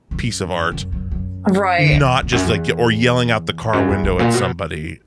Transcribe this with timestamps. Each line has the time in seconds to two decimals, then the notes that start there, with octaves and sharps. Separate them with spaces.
0.11 F#2
0.71 F#2
0.92 F#2
1.11 F#2
1.92 E2
2.22 E2
2.32 F#2
2.43 E2
3.73 F#2
3.88 E2
4.04 G2
4.19 A#2
4.34 B2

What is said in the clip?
piece of art, Right. not just like or yelling out the car window at somebody.